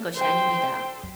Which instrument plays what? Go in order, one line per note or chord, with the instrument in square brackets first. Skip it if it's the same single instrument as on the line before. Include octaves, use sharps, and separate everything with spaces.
[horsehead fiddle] C5 G5